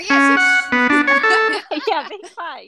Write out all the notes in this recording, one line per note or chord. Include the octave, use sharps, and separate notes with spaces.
C#4
F#5
B3
D4
C#5
A4